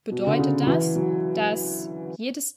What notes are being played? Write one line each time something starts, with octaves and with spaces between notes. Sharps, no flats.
B2
D3
C#3
F#3
E3
F#3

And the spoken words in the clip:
bedeutet das, dass jedes